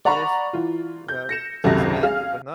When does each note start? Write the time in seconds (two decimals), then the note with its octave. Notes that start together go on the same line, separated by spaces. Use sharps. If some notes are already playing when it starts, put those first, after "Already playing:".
0.05 D5 F#5 A#5 B5 C#6
0.53 E3 F4
1.08 G6
1.29 A#6 C#7 E7
1.64 G#1 C#2 F#2 C3 A4 A#6
2.03 G#4 F5 F6